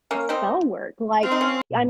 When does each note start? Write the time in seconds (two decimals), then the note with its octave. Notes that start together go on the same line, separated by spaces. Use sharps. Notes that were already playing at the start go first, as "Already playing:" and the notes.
0.11 A#3 C#4
0.29 C4 D#4
1.23 C4 F4
1.31 D#4
1.41 C#4 F4